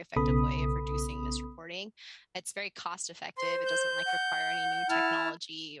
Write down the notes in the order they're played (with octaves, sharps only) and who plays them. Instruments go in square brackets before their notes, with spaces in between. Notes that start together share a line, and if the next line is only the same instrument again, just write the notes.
[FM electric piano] B1 C#3 B3 A4 B5 D#6
[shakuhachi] C5 [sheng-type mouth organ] C6
[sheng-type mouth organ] G6
[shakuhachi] F#5
[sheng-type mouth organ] E4 A5 F6